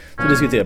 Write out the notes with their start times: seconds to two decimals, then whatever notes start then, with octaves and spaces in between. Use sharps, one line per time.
0.19 B1 A#2 F3 C#4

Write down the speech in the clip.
Så diskutera.